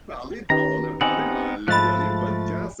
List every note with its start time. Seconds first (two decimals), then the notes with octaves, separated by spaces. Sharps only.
0.50 D#3 C#4 G4 B4 A#5
1.01 B3 C4 D#4 G#5 F#7
1.68 G#2 F3 G#3 A3 B5 F#6 A6